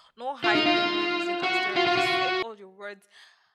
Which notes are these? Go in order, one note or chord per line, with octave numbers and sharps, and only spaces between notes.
F4
D#4
F4
F#4
F4
F4
F#4